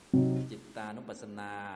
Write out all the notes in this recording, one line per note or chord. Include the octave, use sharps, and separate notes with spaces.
C3 F#3 C4 D#4